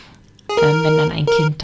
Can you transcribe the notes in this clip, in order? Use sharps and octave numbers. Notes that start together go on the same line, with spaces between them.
G#4
A#4
A#4